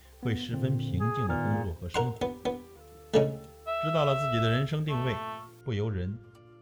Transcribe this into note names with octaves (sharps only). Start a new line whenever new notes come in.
B3
A#2 D3 C4
G#4
A#2 D#3 B3 F6
G#2 A#3 G#4
A#4 F#5 C6
B3
B3
C#3 G#3 A3
E5
A3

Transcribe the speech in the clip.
会十分平静的工作和生活，知道了自己的人生定位，不由人。